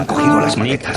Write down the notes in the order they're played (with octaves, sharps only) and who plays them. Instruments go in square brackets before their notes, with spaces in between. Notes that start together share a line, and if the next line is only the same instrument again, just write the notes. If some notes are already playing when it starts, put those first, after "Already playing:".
[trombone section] A2 E3 D4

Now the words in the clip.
han cogido las Nick maletas.